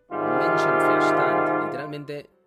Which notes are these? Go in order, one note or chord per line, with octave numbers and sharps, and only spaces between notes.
G#2 C3 D#3 G3 F4